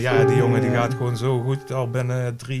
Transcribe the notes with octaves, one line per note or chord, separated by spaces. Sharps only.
C#4 G4 G#4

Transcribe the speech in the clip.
ja, die jongen die gaat gewoon zo goed. Al binnen drie